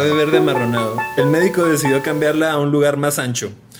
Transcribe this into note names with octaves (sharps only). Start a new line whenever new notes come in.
C#6
F#4
A5
C#6
A5
B4
A5
C#6
A5
B4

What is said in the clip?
Jarabe verde amarronado. El médico decidió cambiarla a un lugar más ancho.